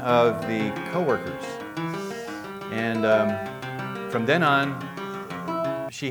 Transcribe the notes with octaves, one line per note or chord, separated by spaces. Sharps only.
E2
E2
C4
C#3
F3
G#3
C4
C#3
A#3
G#2
E3
G3
A#3
G#2
G3
G3
A#3
E4
G3
G3
C3
C3
G3
A#3
C3
C3
F2
F2
C#3
G3
F2
F2
E4
C#3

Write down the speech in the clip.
of the coworkers. And um, from then on, she